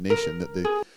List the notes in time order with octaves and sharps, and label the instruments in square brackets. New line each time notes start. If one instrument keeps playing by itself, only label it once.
[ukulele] A#4
G#4